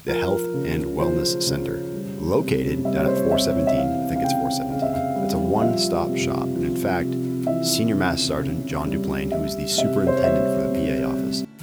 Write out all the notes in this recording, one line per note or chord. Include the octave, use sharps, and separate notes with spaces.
F3 A#4
C#3
F3 C5
C#3
G3
C3
G3 E5
C#5
C5
C#5
C3 E5
C#5
E5
E3 F5
F5
C#3 G5
C#3 F5
E5
F5
G3
F5
F3 E5
C3
F3
C3
E3 E5
C#3
C#3
G3
G3 E5
C3 E5
C5
C#5
G3 E5
C3
G3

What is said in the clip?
the Health and Wellness Center, located down at 417. I think it's 417. It's a one stop shop. And in fact, Senior Master Sergeant John Duplain, who is the superintendent for the PA office,